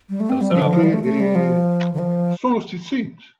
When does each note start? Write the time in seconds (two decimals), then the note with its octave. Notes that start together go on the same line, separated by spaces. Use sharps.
0.09 G3
0.20 A3
0.30 C4
0.41 G3
0.51 F3
0.62 D3
0.73 F3
0.83 G3
0.93 A3
1.04 A3
1.20 G3
1.35 F3
1.94 D3
1.99 F3